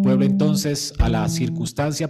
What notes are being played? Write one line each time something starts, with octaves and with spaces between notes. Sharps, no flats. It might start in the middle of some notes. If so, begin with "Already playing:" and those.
Already playing: G3
E3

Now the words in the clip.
pueblo entonces a la circunstancia